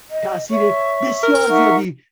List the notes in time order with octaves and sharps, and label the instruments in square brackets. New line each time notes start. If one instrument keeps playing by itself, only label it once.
[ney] D#5
[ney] C#5 [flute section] E5 C#6
[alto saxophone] A#4
[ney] D#4 [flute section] E5 F#5 C#6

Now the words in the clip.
تاثیر بسیار زیادی